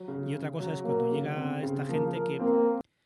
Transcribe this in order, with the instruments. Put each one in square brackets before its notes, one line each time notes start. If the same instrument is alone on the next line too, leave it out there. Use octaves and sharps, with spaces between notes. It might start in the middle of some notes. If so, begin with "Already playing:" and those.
Already playing: [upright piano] F#3
C#3
C#3
F#3
[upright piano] F#3 [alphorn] A#3
[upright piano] C#3
C4
C#3
[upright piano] F3 [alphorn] A#3
[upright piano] A#4
[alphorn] A#3 [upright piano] C4